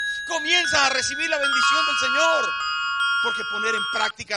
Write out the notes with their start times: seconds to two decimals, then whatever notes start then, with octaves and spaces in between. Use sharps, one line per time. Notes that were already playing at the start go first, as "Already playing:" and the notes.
Already playing: G#6
0.64 F#6
1.43 F6
1.53 D#6
1.63 C#6
1.73 D#6
2.60 D#6
3.00 F6
3.77 F6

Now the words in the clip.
Comienzas a recibir la bendición del Señor. Porque poner en práctica